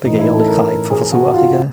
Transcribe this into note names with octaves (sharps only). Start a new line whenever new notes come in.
A2 E3 D#4
E4
A4
A#4
G#4
F#4
F4